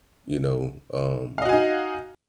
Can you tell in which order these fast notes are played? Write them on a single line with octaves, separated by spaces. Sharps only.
F5 D#5 F#4 G#5 D#4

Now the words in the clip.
you know, um